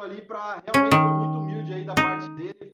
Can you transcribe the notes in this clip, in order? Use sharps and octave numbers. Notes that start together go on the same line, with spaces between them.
C#4
D#3
D#4